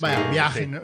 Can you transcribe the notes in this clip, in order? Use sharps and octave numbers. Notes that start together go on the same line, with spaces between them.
A3 A#3 D#4 G#4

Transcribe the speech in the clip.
Vaya, eh, viaje. sí. No,